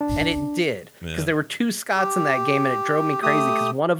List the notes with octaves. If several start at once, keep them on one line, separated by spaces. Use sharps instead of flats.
D4
G4
A3 G4 D#6